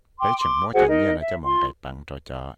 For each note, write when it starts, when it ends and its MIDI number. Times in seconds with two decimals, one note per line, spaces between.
0.19 0.33 79
0.19 0.33 84
0.19 0.33 86
0.38 0.63 84
0.38 0.63 86
0.73 0.83 66
0.73 0.83 68
0.73 0.83 72
0.73 0.83 78
0.87 1.12 63
0.87 1.12 70
0.87 1.12 75
1.19 1.35 76
1.43 1.64 65
1.43 1.64 84